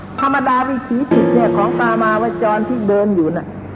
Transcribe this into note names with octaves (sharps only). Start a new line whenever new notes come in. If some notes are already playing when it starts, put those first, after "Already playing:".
E6
E3 F3 A#3 C#4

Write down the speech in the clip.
ธรรมดาวิถีจิตเนี่ยของตามาวจรที่เดินอยู่น่ะ